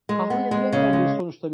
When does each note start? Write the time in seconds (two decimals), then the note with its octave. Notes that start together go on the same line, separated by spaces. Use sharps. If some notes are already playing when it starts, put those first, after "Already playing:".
0.09 G#3
0.30 B3
0.51 G#3
0.73 C#3
0.93 G#3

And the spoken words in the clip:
tahmin edilemeyen bir sonuçla